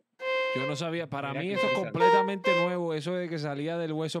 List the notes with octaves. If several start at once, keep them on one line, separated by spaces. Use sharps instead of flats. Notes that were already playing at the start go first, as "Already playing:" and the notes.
C5
C5
A#4
C5